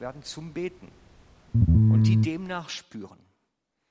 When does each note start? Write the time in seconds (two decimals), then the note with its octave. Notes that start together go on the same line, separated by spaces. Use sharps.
1.54 A#2
1.61 F#2
1.68 E2
1.74 A2